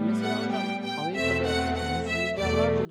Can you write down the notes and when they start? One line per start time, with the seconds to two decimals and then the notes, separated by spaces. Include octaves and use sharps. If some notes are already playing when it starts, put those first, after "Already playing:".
Already playing: A2 G3 B3
0.22 F#5
0.53 G5
0.84 G5
1.14 E2 B2 A3 C4 E5
1.46 F#5
1.77 F#5
2.07 E5
2.38 E2 B2 A3 D5